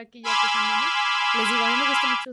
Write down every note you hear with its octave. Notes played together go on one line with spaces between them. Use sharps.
G#5 B5 C6 D6 E6 F6